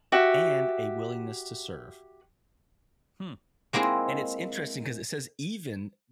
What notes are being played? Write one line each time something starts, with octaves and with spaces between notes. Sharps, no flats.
F#4 G4 E5
G#3 A#3 C4 E4 G#4